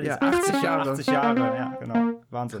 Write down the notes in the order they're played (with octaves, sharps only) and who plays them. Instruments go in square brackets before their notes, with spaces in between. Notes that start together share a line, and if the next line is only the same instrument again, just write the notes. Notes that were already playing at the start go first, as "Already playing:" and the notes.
[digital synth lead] C#4
F4
G4
C#4
C4
A#3
C4
A#3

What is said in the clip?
Die Ja, ist 80 Jahr- Jahre. 80 Jahre, ja, genau. Wahnsinn.